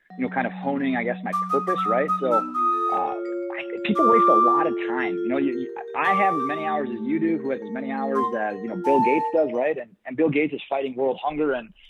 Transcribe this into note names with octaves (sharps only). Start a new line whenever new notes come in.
F#3
F#3
F#3
B3
F#3
F#3
F#3
F#3 D6
F#3 D#6
F#3 D6
E6
F#3 D#6
F#3
D#6
D#4
E6
B3
F4 D#6
A4
C#5
F4
C#5
C#5
F4
C#5
F4 D6
F4
F4
A4
F4
A4
F4
F4
G4
A#4
A#4
G4
A#4 D6
G4
G4
A3
G4
A3
G4
A#4
A#4
A3
A3
A#4
F#5 C6
F#5
A#4
F4
F#5 A5
A#4
A#4
D#5
F#5